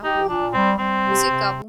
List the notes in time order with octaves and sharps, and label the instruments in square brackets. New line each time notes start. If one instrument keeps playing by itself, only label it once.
[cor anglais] D#4 [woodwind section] G4
[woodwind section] A#2 [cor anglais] D4
[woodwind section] G3 [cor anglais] C4
[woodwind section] G3 [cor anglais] C4
[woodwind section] C3
C3